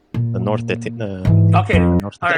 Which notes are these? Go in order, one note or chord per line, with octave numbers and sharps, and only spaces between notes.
A#2
G#2 E3
F2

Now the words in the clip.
The North. te- the Okay, the Norte all right.